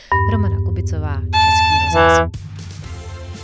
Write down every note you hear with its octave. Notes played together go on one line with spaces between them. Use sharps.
E2 G2
A5
E3